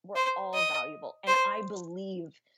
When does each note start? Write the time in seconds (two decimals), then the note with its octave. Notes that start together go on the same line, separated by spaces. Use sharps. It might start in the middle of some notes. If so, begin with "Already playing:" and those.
0.16 C5
0.54 D#5
1.27 C5